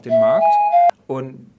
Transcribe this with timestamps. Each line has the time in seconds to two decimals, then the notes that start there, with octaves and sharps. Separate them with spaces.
0.09 E5
0.40 G#5
0.71 F5